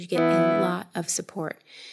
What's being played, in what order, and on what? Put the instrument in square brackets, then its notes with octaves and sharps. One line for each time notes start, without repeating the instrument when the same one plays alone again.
[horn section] E3 B3 E4